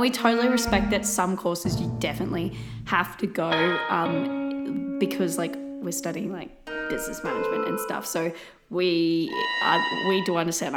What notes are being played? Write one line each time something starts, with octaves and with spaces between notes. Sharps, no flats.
A#3
G#3
A1 A#2 D3 A3
A#4 D#5 G#5
C#4
D#4 A#4
A4 B4 C5
A#5 B5